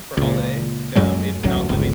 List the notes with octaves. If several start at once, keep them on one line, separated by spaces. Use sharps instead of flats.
C#2 A#2
F#2 A2 F#3 G#3
E1 A1 D2 F#3
G1 C#2